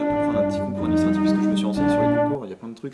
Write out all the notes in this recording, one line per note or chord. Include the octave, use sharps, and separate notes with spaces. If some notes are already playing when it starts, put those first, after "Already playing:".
Already playing: D4
A1
G2
G2
F2 D#4
G3
G3
G3
A#1 D4
A#2